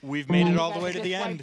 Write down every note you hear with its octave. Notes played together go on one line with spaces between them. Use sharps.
F3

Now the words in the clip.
We've made Now it all the way to the end.